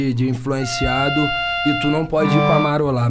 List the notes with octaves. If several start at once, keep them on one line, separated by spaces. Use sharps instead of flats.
F5
D3 G3 D6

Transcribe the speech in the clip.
ir de influenciado e tu não pode ir pra marolar,